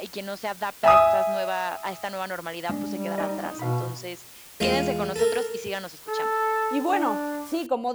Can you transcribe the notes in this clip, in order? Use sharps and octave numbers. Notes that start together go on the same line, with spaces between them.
E5 G#5 D#6
G#3 D4
G3
D#4 D5 D#5
D#4
B2 F5 B5
E2 G#3 F4
A4 A#4
A4
D4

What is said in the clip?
y quien no se adapta a, estas nueva, a esta nueva normalidad, pues se quedará atrás. Entonces, quédense con nosotros y síganos escuchando. Y bueno, sí, como